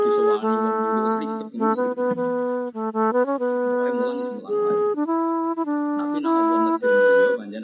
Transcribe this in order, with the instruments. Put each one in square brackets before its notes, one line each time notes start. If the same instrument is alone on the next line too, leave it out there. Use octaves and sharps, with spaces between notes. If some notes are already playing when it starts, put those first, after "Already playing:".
Already playing: [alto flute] G#4
A3
A3
B3
B3
B3
A3
A3
B3
C#4
B3
G#4
D4
E4
E4
D4
E4
B4